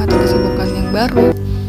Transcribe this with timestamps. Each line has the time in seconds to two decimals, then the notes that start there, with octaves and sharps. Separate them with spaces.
0.08 A#2 F#3 B3 D#4
1.16 B2 G3 B3 E4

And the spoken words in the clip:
atau kesibukan yang baru